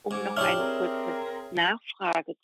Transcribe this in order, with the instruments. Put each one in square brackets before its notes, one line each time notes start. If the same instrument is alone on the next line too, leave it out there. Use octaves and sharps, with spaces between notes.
[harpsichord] G#2 [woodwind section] C#4 G#5 D6
[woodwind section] A2 F3 [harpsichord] D4 E4 G4 [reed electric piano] C#5 E5 F6
[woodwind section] C4 G#4 [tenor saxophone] A#4